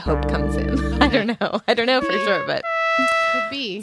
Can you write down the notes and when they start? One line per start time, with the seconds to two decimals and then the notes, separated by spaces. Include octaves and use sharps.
0.06 C2 D3 D5
2.01 C#5
2.66 E5